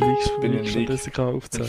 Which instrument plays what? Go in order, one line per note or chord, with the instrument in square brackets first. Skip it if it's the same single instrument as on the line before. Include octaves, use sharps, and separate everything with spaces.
[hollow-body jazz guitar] G#4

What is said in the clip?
Leagues bin in Leagues League. das ich kann aufzählen.